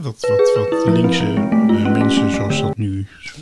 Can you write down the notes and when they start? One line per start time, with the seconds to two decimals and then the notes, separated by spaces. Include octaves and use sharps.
0.24 B4
0.39 G#4
0.56 B4
0.72 E4
0.88 F3
1.04 C4
1.20 F3
1.37 G#3
1.52 A3
1.69 F4
1.85 C#4
2.01 A3
2.17 A3
2.34 A3
2.50 D3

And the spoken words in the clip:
Dat, wat, wat linkse eh, mensen, zoals dat nu,